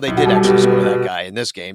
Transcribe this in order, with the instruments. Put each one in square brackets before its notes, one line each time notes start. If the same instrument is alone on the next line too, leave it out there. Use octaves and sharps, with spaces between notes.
[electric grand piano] B1 [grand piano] E4
[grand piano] F#4
[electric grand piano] G3 [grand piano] A4
[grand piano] A4
[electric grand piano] B2 [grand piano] G4
[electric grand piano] B3
B2